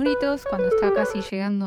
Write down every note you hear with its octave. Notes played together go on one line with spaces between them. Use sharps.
B4
C#5
B4
A4
G4
C#5
B4
A4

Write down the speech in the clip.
gritos cuando está casi llegando